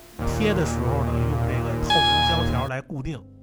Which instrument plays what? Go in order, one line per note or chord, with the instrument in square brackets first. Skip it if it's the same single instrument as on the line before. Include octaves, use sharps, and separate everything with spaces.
[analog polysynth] D#2 A#2
[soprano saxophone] G#5